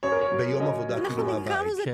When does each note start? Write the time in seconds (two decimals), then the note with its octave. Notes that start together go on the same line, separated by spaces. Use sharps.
0.03 F#2 C#5
0.12 A#4
0.21 C#5
0.32 F#3
0.60 F#2 D#5
0.89 F#3
1.17 F#2